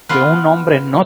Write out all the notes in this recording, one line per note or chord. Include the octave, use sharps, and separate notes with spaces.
B3 F4 B4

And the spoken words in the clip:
que un hombre no